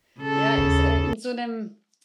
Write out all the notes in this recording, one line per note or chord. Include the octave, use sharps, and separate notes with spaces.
C#3 A4
D#2